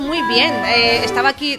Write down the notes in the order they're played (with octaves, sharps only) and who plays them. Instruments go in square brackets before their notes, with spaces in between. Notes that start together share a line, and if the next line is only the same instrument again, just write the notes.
[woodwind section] A2 F4
E4
B3 F4
E4
A2 D5
E5
B3 F5
D5
A2 A4
G4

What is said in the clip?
muy bien. Eh, estaba aquí